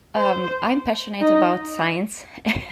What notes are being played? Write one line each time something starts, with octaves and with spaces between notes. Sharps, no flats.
C5
D#4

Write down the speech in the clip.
um, I'm passionate about science,